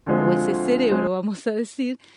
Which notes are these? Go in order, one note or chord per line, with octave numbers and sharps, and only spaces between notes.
D2 D3 F3 G#3 C4
G#3 C4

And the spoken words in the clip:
o ese cerebro, vamos a decir,